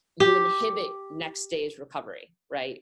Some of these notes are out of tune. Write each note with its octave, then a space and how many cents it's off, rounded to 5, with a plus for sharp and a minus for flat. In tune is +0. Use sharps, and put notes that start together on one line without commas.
G4 +0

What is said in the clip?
you inhibit next day's recovery right?